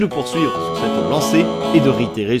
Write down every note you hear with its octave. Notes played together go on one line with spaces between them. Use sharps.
B2
B3 F#4
E2
C#3 A3 E4
E2
C#3 A3 E4
E2
C#3 A3 E4
E2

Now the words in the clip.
de poursuivre sur cette lancée et de réitérer